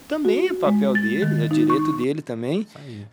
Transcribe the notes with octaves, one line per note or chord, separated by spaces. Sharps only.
F#4
G#3
A6
D#3
D#4
C#6